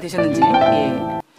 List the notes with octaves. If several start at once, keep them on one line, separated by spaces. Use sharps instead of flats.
A2 D5
E3
A5
C4 G5
E5
A2 G5
A2
E3